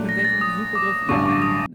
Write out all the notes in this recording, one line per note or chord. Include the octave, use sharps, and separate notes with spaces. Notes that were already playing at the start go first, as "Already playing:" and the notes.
Already playing: A#2 F#3 A3 D4
A#6
A#6
A6
D#6
D6
A1 G2 D3 C#6
D6
D#6